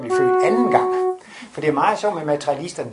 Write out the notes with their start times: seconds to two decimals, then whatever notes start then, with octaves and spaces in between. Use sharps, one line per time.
0.09 F#4